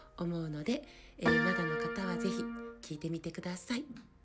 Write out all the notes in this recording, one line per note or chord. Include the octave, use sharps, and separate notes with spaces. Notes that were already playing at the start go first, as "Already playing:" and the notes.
A#3 A6